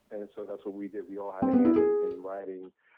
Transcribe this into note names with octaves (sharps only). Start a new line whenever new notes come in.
C4
B3
E4
G#4